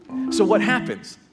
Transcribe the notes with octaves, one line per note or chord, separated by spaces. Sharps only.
C4
E4
G#3
E3